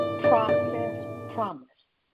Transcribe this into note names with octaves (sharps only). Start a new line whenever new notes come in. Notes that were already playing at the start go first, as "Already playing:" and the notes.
Already playing: D5
D5
D5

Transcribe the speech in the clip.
process, promise.